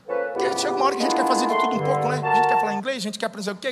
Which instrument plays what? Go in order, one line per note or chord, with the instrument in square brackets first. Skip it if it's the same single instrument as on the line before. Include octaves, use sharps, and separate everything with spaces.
[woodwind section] F3 A#3 C#4 A4 B4
C#2 A2 B3 G4
G#3 A#3 B3 D4 E4 F4
A3 A#3 F#5 C6
G2 D3
F#4 A#4 A5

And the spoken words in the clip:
Porque chega uma hora que a gente quer fazer de tudo um pouco, né? A gente quer falar inglês, a gente quer aprender o quê?